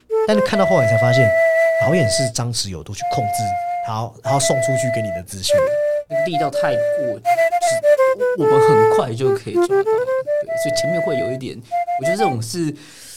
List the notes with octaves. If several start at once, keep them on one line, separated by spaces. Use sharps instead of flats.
A4
C5
E5
F5
E5
F5
E5
D5
C5
D5
E5
F5
D5
F5
E5
F5
F5
E5
D5
C5
B4
A4
G4
F4
G4
A4
B4
C5
D5
E5
F5
F5
E5
G5